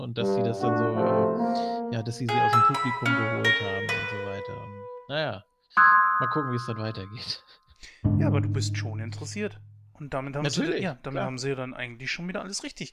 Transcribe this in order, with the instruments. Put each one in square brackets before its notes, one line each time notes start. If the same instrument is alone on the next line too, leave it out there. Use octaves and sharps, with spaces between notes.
[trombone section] G2
A3 D4 F#4
A1 C3 F3 A3 C4
A#3
[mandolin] G#4
E6
B5
C#4
A#4
B4
[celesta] C6 D#6 E6 F#6 G#6
[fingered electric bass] G#2 D3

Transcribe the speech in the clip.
Und dass sie das dann so, äh, ja, dass sie sie aus dem Publikum geholt haben und so weiter. Und naja, mal gucken, wie es dann weitergeht. Ja, aber du bist schon interessiert. Und damit haben Natürlich, sie, ja, damit haben sie dann eigentlich schon wieder alles richtig